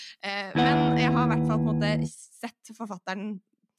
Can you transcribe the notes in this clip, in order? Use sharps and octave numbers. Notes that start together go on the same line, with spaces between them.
D#2 E4 B4 F#5